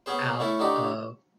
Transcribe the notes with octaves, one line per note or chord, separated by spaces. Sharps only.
B3 C#4 G#4 C5
A3 C#4 E4 A4
D3 D4 D#4 F#4 G4